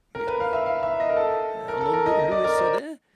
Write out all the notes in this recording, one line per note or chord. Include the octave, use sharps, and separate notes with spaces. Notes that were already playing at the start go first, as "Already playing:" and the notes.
A#4
B4
F5
E5
F5
E5
D#5
A#4
A4
A#4
A4
A#4
D#5
D#5
D5
A#4
C5